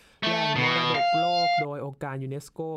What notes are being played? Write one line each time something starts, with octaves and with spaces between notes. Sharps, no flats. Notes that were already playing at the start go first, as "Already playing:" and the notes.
A3
B2
F5